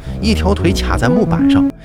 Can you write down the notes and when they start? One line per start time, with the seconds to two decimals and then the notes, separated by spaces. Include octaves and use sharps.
0.07 C2
0.22 D#2
0.59 F#2
0.73 B1
1.04 B3
1.26 E3
1.39 C#4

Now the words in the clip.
一条腿卡在木板上，